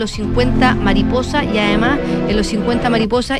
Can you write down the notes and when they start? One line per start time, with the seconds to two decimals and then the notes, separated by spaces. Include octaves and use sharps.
0.17 F2 C3 F3 A3
1.34 D#3 F#3 B3 E4
2.51 D#3 F#3 B3 E4